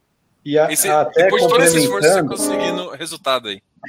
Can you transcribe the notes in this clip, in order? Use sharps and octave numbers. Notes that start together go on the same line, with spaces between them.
B4
C3 G#3 D4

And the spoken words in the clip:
e a, esse, até depois de todo esse esforço, você conseguindo resultado aí.